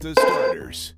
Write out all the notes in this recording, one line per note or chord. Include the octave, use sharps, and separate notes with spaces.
C5